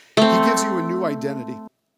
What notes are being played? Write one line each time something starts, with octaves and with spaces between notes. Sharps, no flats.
A3 C4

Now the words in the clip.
He gives you a new identity.